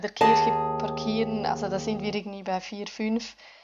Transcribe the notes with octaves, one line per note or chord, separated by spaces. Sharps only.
D#2 G#4 D#5 A5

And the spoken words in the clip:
der Kirche parkieren, also da sind wir irgendwie bei vier, fünf.